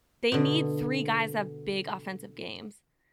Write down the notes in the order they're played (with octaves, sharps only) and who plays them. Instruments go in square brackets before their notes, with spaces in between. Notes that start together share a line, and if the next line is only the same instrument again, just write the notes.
[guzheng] B2 D3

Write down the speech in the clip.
they need three guys that have big offensive games.